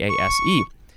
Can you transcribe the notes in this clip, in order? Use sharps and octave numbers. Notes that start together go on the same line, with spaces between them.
C#6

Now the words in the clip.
A S E.